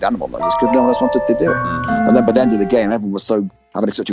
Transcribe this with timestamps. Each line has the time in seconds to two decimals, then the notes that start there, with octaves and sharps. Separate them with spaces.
0.40 E5 A#5 D6
0.66 C5 A5
0.92 D5
1.46 B2 C#6 F#6 G6
1.88 A3 F5
2.37 G4